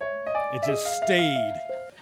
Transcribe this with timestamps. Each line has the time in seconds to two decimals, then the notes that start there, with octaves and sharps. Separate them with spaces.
0.01 C#5 E5
0.26 D#5
0.35 D5 G#5
0.63 E5
0.68 G#4 D#5
0.85 F5
1.02 E5 F5
1.19 F5
1.36 E5
1.69 C5